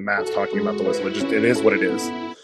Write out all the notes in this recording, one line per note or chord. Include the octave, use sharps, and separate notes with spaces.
F#4 A4
G#3
E4 B4
C#4
E4 A4
B3